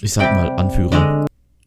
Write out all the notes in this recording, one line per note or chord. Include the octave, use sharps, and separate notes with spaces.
C3 G3 G5
D3 G#3 D#5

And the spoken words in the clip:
ich sag mal, Anführer.